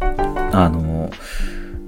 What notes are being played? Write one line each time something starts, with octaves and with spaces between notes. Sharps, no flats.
D4 F#4 F#5
D3 G4 G5
D3 F#4 F#5
D3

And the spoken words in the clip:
あの